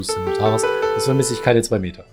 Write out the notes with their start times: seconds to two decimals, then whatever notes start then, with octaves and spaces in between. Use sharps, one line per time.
0.09 A4
0.27 G4
0.46 A4
0.63 B4
0.82 A4